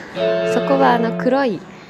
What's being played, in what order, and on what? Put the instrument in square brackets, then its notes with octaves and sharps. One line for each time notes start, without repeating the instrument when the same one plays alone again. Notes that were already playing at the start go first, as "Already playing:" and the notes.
[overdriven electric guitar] F3 [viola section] A4 [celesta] C#5 E5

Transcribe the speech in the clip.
そこはあの黒い